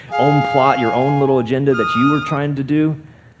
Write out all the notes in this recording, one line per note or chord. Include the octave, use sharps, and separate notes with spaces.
G#4 F5
G#5
D#6 F6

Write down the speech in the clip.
own plot, your own little agenda that you were trying to do,